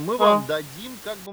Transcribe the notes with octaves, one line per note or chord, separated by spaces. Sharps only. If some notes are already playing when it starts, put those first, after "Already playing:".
G#3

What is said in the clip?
мы вам дадим как бы